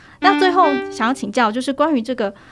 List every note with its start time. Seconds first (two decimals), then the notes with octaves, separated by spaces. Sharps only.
0.22 D4
0.63 G4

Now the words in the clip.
那最后想要请教，就是关于这个